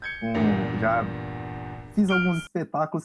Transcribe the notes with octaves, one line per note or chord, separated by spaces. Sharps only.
G6 G#6 C#7
E2 G2 A#2
F6 D7 G7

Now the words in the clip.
um, já fiz alguns espetáculos